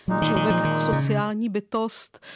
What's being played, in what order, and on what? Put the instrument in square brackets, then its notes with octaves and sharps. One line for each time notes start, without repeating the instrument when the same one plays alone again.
[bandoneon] A#2 G#3 D#4 [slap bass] F#3
[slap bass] D#3
D#3
F3
D#3
C#3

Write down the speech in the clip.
člověk jako sociální bytost,